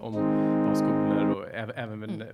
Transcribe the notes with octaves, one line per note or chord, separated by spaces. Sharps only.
D#3 G#3 C4 D#4